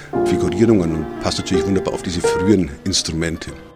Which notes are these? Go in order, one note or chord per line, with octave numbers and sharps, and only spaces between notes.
A#1 A#2 G3 F4
G4
A#4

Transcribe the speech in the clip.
Figurierungen, passt natürlich wunderbar auf diese frühen Instrumente.